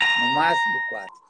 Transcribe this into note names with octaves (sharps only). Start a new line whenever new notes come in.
A#5